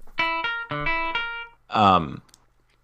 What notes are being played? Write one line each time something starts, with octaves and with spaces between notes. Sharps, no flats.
E4
A#4
D3
E4
A#4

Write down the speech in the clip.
Um,